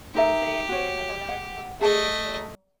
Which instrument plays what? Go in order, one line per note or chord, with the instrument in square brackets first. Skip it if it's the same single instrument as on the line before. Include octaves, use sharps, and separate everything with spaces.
[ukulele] D#4 A#4 E5 [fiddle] G4
[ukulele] F#4 C#5
F#5
[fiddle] A3 D#5 [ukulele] G#4 A5